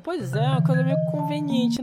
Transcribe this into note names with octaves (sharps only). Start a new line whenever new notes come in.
C3
D3
E3
G#6
D#5
A5
A#3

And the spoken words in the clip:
pois é, uma coisa meio conveniente,